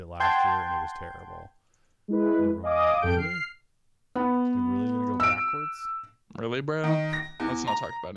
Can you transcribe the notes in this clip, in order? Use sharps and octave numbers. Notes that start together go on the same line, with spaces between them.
F#5 G5 A5 C6 G6 G#6
G#3 E4 B4
D#5 F5 G#5 D6 D#6
F2 A4 G5 G6 D7
F6 C7
B3
E6 D7
D#3
A#6
E2
A#5